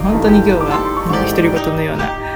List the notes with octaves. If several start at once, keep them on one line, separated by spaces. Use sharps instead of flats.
G2 E3 A3
D6
C6
C6
C#6
G#2 E3 A3 C#6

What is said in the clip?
本当に今日はあの独り言のような